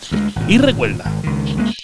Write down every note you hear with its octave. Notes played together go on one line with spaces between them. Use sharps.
D2 F#3 G#3
G#1 A#2
G#1
C#2 D#3
C#2 G#3 A#3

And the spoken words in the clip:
Y recuerda.